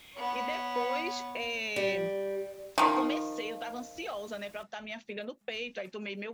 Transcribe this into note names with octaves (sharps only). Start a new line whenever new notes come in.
B3 C#5
G3
D#3 F3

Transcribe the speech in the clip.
E depois. É, eu comecei, eu estava ansiosa, né, para botar minha filha no peito, aí tomei meu